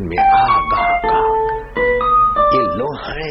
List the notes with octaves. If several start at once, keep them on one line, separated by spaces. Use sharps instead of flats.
G5
C#6
F5
A4
B4
D#6
D5